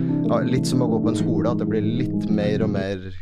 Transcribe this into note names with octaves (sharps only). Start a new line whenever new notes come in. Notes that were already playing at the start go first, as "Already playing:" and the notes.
Already playing: C3 E3
D4
A3
C3
E3
D4
A3
G#2
E3
G#2
G#3
G#2
E3
G#2
G#3
F2
C3
G#3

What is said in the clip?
Litt som å gå på en skole, at det blir litt mer og mer